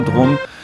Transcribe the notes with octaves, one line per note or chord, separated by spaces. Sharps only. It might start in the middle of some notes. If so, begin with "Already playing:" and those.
Already playing: G2 D3 A#4
F3
C5